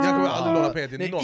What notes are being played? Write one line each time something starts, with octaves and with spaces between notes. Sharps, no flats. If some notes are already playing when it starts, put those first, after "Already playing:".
Already playing: C#4
E4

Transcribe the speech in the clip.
Jag kommer ska aldrig bara- låna pengar till Nej, någon.